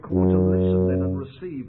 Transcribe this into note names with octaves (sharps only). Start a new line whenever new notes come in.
F#2